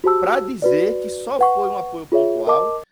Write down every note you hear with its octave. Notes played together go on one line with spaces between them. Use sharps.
F#4 G4 C5 A5 E6
F#4 B4 D5
B4 F#5 C#6
F4 G#4 C#5 E5
A#4 D#5 A5 D6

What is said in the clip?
para dizer que só foi um apoio pontual